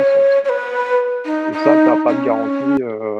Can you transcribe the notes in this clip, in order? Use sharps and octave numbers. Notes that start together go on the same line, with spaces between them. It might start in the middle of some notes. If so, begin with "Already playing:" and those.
Already playing: C#5
C#5
B4
D#4
D#4
C#4